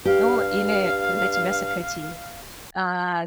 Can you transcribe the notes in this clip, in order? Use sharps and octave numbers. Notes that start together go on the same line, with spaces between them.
G2 G4 F5